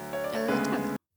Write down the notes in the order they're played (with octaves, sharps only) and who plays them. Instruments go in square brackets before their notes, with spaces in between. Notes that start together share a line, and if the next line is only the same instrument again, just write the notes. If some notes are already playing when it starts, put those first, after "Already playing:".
Already playing: [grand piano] D2 D3 F#3
C#5
D5
C#5
D2 C#3 G#3 B3 B4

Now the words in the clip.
E, tak,